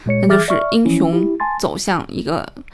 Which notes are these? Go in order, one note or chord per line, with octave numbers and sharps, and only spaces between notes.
A#2 G#3 C#5 C#7
E3 G#4 E5 D6 F6 A6
D5 E5 C#6 F6
E3 F3 C#4 E4
E4 G4
G#5 A5 C6 A6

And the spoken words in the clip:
那就是英雄。走向一个